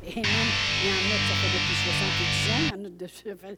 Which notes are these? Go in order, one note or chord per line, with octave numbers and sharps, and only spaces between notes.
G2 D3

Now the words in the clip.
Amen. Il y en a que ça fait depuis 70 ans, il y en a depuis,